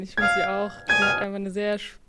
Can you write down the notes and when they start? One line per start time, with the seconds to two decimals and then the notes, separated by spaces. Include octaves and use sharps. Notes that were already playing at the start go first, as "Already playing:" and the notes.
0.17 G#6
0.22 F5 F6
0.89 G#5 G#6
1.02 F6